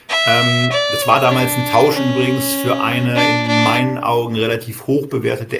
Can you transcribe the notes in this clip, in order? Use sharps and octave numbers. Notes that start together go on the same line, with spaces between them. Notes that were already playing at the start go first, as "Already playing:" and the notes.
E5
D5
C#5
D4
C#4
D4
D4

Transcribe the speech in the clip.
Ähm, das war damals ein Tausch übrigens für eine in meinen Augen relativ hoch bewertete